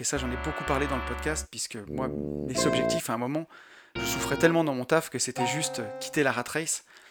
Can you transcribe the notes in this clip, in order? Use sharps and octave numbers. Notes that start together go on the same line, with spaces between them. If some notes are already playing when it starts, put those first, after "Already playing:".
C#2 F#3 D4 E4
C#2
D2
A#1 E4 C5
B1 F#2 A2 C4 F4 A#4
C#3 C4 F#5 A#5